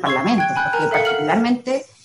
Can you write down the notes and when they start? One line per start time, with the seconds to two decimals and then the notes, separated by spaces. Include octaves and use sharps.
0.06 C6 C#6 E6 G#6 C7
0.38 G5 F#6 G#6
0.56 G#5 B5 F#6 G6
0.73 A#4 G#5 A#5 F#6
0.91 A4 E5 F5 C#7
1.05 F#5 F6 F#7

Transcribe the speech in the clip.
Parlamento, porque particularmente